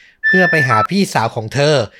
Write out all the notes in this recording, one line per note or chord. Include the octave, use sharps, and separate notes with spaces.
A6
E6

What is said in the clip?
เพื่อไปหาพี่สาวของเธอ